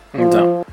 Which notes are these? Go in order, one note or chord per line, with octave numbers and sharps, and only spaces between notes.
F3